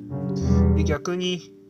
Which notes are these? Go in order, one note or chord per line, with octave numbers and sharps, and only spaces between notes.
F#2 C#3
E2 B2 G3